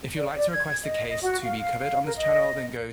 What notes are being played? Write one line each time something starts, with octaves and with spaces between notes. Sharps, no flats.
D5
D5
G#6
D#5
D#5
F#4
F5
A#4
D#5